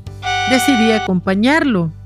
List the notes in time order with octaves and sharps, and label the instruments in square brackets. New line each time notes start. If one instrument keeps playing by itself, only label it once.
[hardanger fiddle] G4 F#5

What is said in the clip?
decidí acompañarlo.